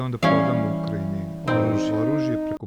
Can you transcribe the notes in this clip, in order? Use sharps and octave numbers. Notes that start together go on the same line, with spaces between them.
E3 G3 C#4 F5
C4 D#4